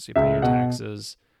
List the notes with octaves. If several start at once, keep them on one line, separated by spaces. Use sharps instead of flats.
C#2 E5
B2 F#5